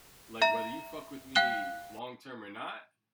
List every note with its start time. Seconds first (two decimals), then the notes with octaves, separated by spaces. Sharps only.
0.42 E5 A#5
1.35 F5 G5 F#6 G7